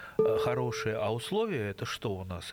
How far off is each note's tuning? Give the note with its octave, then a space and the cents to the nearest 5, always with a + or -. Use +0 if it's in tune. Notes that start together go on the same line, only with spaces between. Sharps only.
A4 -5